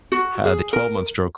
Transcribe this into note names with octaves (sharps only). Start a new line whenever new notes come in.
F#4
G#4
A#4